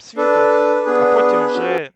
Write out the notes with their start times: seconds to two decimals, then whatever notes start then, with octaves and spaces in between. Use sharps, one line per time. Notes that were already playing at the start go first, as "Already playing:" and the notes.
0.17 D4 A4 B4
0.85 B3 D4 G#4 B4
1.53 C#4 F#4 A4